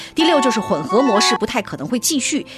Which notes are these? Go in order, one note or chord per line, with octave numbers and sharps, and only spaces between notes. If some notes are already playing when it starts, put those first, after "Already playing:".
F#4 A5 C#6
F#4
F#4 C#6
B5
A5
G#5 B5